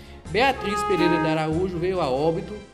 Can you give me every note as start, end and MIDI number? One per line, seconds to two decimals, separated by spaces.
0.58 1.25 68
0.97 1.35 63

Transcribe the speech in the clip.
Beatriz Pereira de Araújo veio a óbito